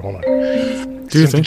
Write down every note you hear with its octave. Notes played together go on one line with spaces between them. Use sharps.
C5
C4 D5
C4
C4